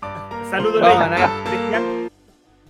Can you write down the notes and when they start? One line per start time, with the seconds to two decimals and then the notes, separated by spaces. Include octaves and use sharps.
0.02 G2 D5 D6
0.31 A#3 A#4 A#5
0.59 F3 C5 C6
0.88 G2 A#4 A#5
1.17 G2 A4 A5
1.45 A#3 A4 A5
1.74 F3 C5 C6